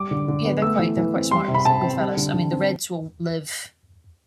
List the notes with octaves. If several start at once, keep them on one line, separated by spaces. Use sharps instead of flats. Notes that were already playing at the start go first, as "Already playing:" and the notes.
Already playing: G3 D6
D3
D3
B3
A3 E6
E3
E3
C4
G3 C6
C3
B5
C3 A5
C4
G3
D3
D3
C4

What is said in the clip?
yeah, they're quite they're quite smart wee, wee fellas. I mean, the reds will live,